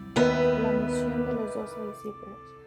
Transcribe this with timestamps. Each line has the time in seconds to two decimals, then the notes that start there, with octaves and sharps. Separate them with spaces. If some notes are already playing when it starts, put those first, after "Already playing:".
0.16 D#2 D#3 B3 B4 E5